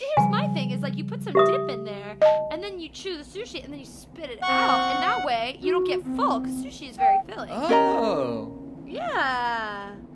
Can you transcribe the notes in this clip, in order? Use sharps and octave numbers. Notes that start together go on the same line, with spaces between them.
C#3 F3 G3 G#5
G4 E5 D#6
D#5 A5
C4 F#5 C#6
F#4
C4
G5
C#4 A#4 D#5 A#5